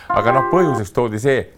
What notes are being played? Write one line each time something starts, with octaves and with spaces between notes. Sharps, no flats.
F4
C5
G4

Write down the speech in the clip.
aga noh, põhjuseks toodi see,